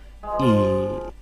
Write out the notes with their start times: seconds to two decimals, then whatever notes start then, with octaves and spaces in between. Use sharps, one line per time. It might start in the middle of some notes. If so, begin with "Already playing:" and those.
0.23 G#3
0.33 F3
0.42 F4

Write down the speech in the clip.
Y,